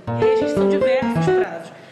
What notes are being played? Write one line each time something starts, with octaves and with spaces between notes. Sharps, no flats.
A#2
A4
D4
G3
C5
A#3
E3
F#4